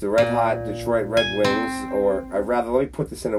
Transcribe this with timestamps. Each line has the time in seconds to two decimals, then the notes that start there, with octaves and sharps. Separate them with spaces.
0.18 A#2
1.17 G#5
1.44 C4